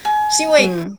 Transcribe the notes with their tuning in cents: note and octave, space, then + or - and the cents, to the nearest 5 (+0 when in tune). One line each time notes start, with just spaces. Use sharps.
G#5 +30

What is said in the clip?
是因为